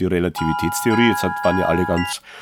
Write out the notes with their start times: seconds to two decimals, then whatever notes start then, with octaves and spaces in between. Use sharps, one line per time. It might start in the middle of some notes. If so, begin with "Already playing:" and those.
0.36 G#5 B5 F6
0.91 G#5 B5 F6 G#6
1.43 G#5 B5 F6 G#6
1.97 B6 F7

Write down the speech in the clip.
die Relativitätstheorie, jetzt hat, waren ja alle ganz